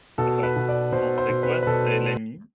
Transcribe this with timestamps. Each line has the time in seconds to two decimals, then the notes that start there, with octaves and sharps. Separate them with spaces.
0.18 B2 A4
0.43 B4
0.56 B2
0.69 D5
0.92 B2 C5
1.18 C5
1.29 B2
1.43 B4
1.63 B4
1.67 B2 A4